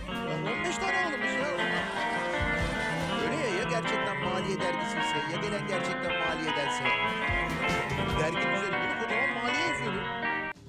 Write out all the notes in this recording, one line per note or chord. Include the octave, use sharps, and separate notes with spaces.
F#3 A#3
D#3
G#3 C#4 F4
A#3
C#4 F4
G#3
C4 E4 G4
F3
A3 C#4 F4
G3
A#3 D#4 G4
F3
A#3 D4
E3
A3 D4
E3
G3 A#3
D3
F#3 A3
E3
G3 C4 E4 A4
C#3
F3 G#3
D#3
G#3 C4 D#4
A#3
D#4 F#4 A#4 C#5
C#3
E3 G#3
D3
F#3 A3 C4 F4
C4
F4 A4 C5
B3
D#4 G#4 B4
B3
E4 G#4 C#5
A3
C#4 F4
E3
G3 C4 F4 A4
C#3
E3 G3 A#3
E3
G3 C4 F4
G3
B3 D#4 F#4
A#3
C#4 F4
B3
D4 F#4 B4
C#3
F#3 A#3
A#3
D#4 G4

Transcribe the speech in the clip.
Ya 15 tane alalım biz ya. Öyle ya ya gerçekten maliye dergisi ise ya gelen gerçekten maliyedense. Derginin üzerinde de kocaman maliye yazıyordu.